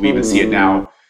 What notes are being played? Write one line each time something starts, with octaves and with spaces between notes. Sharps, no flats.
C#3
B2
A2
G2
A2
G2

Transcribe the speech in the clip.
We even see it now.